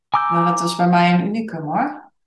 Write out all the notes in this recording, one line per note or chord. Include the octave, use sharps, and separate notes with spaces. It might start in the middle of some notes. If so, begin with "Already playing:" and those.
G#5 A#5 D6 E6 G6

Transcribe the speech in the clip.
Nou, dat was bij mij een unicum hoor.